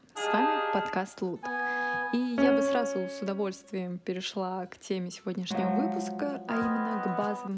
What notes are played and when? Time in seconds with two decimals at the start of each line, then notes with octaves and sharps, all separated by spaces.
0.16 D4 D#4 G4 G#4 F5 A5
1.43 B3 G#5
2.38 C#4
5.50 F3 F#3 G#3
6.48 B3 C4 D#5 F6 G#6